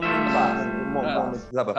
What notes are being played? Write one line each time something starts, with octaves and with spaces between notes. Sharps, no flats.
G3 A3 F4 E5